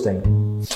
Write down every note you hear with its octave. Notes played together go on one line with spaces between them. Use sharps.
G#2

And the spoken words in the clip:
têm.